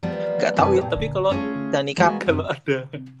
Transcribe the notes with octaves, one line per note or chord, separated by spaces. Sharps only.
F3 G3 A#3 B3 D5
F#2 C3 E3 B4 G#5 A5
A#2
A3 B3 C#4 F4 G#4
G#3 A#3 B3 F#4 E5 G#5
F#2 C3